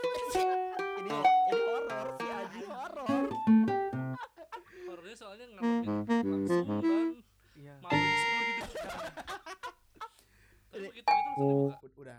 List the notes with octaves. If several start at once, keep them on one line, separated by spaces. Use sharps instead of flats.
B4
F#4
G4
D3
F#5
A#4
C3
A#3
C#4
A5
A3
G4
C3
A#3
G#2
A#3
G2
F3
G#2
E4
G#1 D3 A#4 A5 C7
G5 G#5
C#3